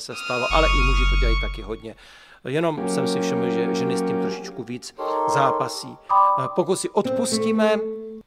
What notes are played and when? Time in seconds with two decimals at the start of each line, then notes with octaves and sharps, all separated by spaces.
0.13 D#6 F6
0.50 F#1 C#6
2.78 F#3 A#3 C#4 G4
4.99 D#4 G4 A4 A#4 C#5 C6
6.09 D5 G5 B5 C6 D6 D#6
7.05 C4
7.32 A3